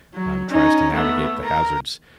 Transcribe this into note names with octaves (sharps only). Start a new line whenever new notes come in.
F#3
C#4 D#4
A3 B3
A#4